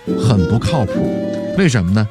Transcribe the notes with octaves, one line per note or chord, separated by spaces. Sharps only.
A2 F#3 C4 D#4 G4 A4
A#4
C5
C5
A2 F#3 C4 D#4 G4 D5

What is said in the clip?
很不靠谱。为什么呢？